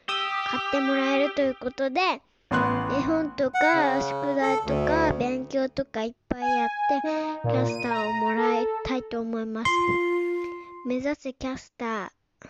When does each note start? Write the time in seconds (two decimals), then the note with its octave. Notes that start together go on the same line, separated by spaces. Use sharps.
0.09 G4 D#6 E6
2.51 A1 B3 C6 F#6
3.54 F#5
3.74 C#3
4.42 A4
4.65 D2
6.42 G#5
7.04 D#4
7.44 A#2
7.69 D#7
7.91 A#5
8.37 A4
9.65 F4 C6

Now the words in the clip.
買ってもらえるということで、絵本とか宿題とか勉強とかいっぱいやってキャスターをもらいたいと思います。目指せキャスター。